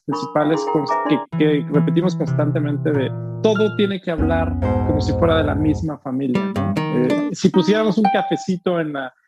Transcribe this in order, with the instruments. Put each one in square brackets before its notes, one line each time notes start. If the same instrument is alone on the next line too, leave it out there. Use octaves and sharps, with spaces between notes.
[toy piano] D4 A#4 B5 C#6
F5 G5
D4 E4 G#4 A4 C6
A#4 G5 A#5 C6
B4 C5 E5 G#5 A#5 D6
D4 E4 D5 C6
[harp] E3
E3
C3
A#2
F6
[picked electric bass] C2 F2 B3 [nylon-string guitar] C#4
[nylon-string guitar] G#2 B2 C5
[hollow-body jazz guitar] G3
G2
D#3
D4
[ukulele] D#4
G5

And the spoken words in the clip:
principales que, que, repetimos constantemente de todo tiene que hablar como si fuera de la misma familia, ¿no? Eh, si pusiéramos un cafecito en la,